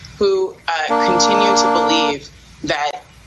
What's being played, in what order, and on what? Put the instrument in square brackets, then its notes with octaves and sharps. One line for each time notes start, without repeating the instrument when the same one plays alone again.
[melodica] A#3 D4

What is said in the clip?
who uh, continue to believe that